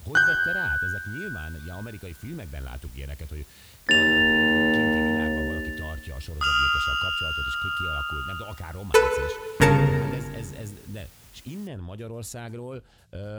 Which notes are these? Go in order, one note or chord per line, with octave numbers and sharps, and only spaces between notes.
F#6 G6
D#2 A6 F7
D#6 F6 F7
A4 B4
G1 C#3 A#4 A5 C#7